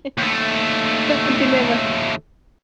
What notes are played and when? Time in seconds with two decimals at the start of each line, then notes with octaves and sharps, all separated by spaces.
0.18 D#2 A3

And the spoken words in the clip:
Continuemos, Isa.